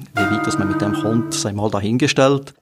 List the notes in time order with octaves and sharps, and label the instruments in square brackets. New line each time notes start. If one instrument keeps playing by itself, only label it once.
[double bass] D3 E4 [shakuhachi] D#4 [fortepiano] F5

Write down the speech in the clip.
Wie weit dass man mit dem kommt, sei mal dahingestellt.